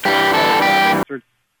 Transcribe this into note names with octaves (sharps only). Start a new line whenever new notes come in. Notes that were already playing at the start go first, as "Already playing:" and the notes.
G2 E3 G3 G4
A4
G4